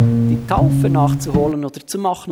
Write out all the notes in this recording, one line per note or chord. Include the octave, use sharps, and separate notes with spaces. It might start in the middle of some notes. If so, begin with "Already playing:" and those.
Already playing: A#2
C#3
D#3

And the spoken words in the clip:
die Taufe nachzuholen oder zu machen.